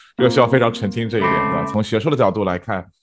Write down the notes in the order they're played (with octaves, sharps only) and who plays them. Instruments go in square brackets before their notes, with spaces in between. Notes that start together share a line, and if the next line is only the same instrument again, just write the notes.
[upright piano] A#3 C4 F4
[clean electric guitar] C#2 A3 C4 [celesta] A4 B5 D6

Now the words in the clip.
这个需要非常澄清这一点的。从学术的角度来看，